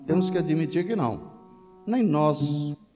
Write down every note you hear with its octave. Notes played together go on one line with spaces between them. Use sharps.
F#3
D3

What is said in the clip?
Temos que admitir que não. Nem nós